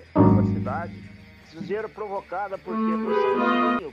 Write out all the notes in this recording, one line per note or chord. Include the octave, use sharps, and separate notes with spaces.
G#1 F#2 D4 D#4
A3
G4 G#4 B4
A3 B3 F4 D#5